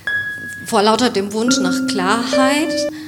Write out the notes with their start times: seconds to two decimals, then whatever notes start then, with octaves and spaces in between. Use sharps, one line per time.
0.07 G#6
1.47 C4 C#4 F6
2.33 D5